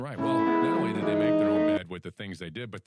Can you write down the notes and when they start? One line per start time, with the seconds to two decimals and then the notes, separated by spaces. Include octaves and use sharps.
0.18 A2 C#3 E4
0.39 A3
0.47 G#3 B3
0.74 F#3 A3
0.95 F#3
1.02 E3 G#3 D#4
1.43 G#3
1.55 A3